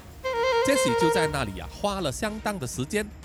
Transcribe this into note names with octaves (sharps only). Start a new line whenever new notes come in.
C5
A#4
C5
A#4
C5
C5
A#4
A#4
A#4